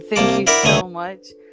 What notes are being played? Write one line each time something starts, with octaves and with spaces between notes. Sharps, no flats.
C2 A#3 A5 D6
E4 A#4 D5 E5 F#5
C#2 D3 A3 G#5 D#6